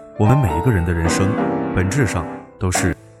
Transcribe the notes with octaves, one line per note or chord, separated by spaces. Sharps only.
D#5 G5 A5 C6
C2 A4 A#5
G#1 E3 G3 B3 C#4 C6
E2 G2 C3 E3 A#3 C#4
G#1 C#4 F5